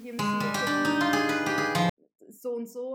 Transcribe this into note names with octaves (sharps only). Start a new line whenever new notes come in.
G#3
G3
G4
D4
D#4
F4
G#4
B4
G4
G#4
F3